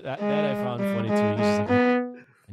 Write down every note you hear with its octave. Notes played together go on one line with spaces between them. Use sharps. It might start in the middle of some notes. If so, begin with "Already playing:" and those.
G#3
G3
G#3
G#3
B3